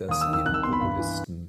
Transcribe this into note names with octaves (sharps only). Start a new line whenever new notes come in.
D#2 D#6
E6
D#3
E6
C2 F#6
E6
B2 C6
B5
G2
E3